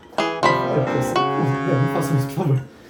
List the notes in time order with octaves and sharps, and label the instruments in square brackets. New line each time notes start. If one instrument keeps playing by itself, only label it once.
[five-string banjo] E3 G#4
[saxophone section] C3 [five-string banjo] F3 G3 B5
[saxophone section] G2 A#2 C4
[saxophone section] C#3 [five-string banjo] F#4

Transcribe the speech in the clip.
Aí eu falei, pô, se ele consegue, meu, não faça isso, por favor.